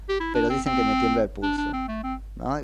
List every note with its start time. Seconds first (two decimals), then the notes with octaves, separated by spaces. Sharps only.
0.09 G4
0.20 E4
0.34 D4
0.50 C4
0.66 C4
1.42 D4
1.58 D4
1.73 C4
1.88 A3
2.03 C4